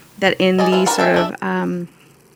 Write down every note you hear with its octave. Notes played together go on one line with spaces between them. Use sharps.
G#4 D5 D#5
E3 F3 F4
D4 F#4 G4 A#4 B4
G#3 E5 G5 A5
G#3 D4 E5